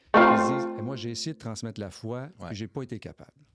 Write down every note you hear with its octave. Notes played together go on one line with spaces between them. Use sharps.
A3 C4 F4